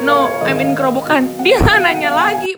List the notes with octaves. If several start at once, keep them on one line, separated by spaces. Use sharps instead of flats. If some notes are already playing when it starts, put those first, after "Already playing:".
Already playing: A#2 F#3 A#4 C#5
F5
C#5
G#2 D#3 G#3 D#5
F5
B2 F#3
F#5
F#5
B2 F#3 F5
F#5
F5
G#5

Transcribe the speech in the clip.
no, I'm in kerobokan. Dia nggak nanya lagi.